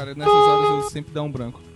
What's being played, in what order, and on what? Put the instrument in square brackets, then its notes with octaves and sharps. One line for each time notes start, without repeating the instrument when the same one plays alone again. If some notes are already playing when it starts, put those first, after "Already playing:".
[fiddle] G#4